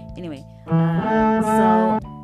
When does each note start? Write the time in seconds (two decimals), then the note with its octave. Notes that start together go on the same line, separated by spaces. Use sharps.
0.67 E3
1.02 A3
1.43 A3